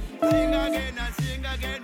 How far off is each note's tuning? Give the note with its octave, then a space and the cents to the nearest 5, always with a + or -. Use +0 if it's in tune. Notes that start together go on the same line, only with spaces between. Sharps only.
D#4 -5 E5 +0